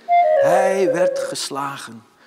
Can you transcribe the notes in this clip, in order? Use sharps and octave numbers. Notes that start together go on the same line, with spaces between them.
F5
D#5
C#5
C5
C5
C#5